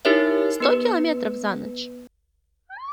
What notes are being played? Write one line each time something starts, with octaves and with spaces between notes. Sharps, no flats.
D#4 E4 G4 A#4 C#5 E5
B3 B4